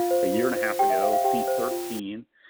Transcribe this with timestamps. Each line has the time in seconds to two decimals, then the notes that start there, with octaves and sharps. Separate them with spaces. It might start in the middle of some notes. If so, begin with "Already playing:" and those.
Already playing: F4 F5
0.11 C5
0.34 F4
0.56 C5
0.79 G4 G5
0.90 E5
1.02 C5 F5
1.13 F5
1.24 G4 G5
1.48 C5
1.71 F4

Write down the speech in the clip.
a year and a half ago, seat 13.